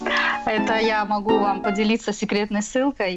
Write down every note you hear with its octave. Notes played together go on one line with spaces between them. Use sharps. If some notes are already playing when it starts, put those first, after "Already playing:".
Already playing: A#3 D4 F#4
D5
G#5
G#3 C4 E4 A5
G#5
A5
A3 C4 E4 G4 A#5
G#5
F5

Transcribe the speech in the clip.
Это я могу вам поделиться секретной ссылкой.